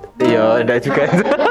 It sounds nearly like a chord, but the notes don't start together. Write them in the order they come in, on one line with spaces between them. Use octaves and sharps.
D#4 E4 F#3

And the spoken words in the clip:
Iya, enggak juga.